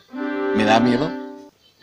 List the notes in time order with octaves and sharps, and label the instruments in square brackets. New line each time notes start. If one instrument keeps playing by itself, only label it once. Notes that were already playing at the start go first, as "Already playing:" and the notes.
[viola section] C4 D4 G4